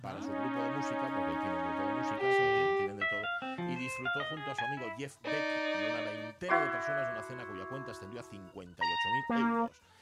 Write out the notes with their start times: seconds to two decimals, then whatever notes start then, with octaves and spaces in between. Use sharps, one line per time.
0.14 C#4 D#4
2.19 G4
3.01 E5
3.24 F5
3.42 C4
3.58 F3
3.76 C5
4.05 F5
4.20 D#5
4.37 G#4
4.58 G#5
4.77 E4
5.25 D#4 D5
6.49 E4 F#4 C6 D6
8.81 A#5
9.29 A#3